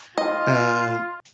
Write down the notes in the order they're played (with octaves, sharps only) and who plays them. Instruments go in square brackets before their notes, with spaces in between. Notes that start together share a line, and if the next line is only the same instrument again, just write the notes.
[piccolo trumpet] F4 [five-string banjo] D#5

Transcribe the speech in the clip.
and